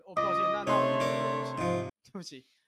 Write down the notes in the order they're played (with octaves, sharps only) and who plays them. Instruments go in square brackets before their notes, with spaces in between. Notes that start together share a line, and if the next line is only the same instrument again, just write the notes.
[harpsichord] C#2 [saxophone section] D#5 [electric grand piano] D6
[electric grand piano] C3 C6 [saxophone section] A3 C#5 [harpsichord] D#4
[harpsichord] D4 A#4
G#2 F3